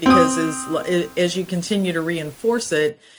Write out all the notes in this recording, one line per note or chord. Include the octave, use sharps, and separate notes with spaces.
C4 D#6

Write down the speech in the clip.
Because as as you continue to reinforce it,